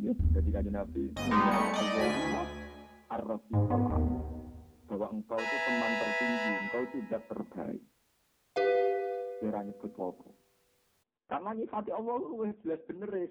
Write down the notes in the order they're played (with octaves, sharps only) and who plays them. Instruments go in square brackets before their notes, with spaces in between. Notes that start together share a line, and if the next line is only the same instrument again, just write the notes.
[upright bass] D#2 B3
[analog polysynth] G1 D#5 D#7
G3 G#3 B3 D#4
A3 C#7
D5 D#5
D2 G#5 B6
[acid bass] G#2
B3
D#2
[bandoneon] B4 E5 G#5 A#5 B5
[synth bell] G4 B4 F5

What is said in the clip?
Jadi kaji Nabi menghentikan apa? Allahumma ar-rafiqal a'la bahwa engkau itu teman tertinggi, engkau itu sudah terbaik. Dia nyebut apa. Karena nyifati Allah itu jelas bener ya.